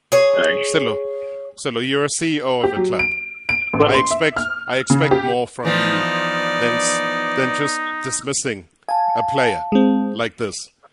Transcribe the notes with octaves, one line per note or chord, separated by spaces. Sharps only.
G#4 C#5
G4
F#3
D7
D7
A1
C6
E5
F6
C#3
G4
E3 F3 B3 D#4 D5
F5 G#5 A5
G#3 C4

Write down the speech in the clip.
Right. Sello, Sello, you're a CEO of a club. I expect I expect more from you than than just dismissing a player like this.